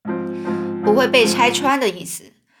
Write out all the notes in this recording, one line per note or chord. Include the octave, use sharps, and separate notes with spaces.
G#2 F3 C4
G#2 F3 C4
G#2 F3 C4
G#2 F3 C4